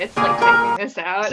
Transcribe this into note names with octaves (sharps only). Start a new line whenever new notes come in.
A#2 A#3 G#4 G#5
A#4 A#5